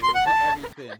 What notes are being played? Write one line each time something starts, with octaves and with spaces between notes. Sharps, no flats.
C6
F#5
A5